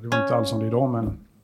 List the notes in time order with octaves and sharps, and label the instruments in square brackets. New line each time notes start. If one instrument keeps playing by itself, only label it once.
[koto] C#4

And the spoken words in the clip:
Det var inte alls som det är idag men...